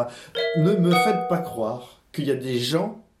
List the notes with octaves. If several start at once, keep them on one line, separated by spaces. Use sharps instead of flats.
A#4 C#5 E5
B4 F#5 D#6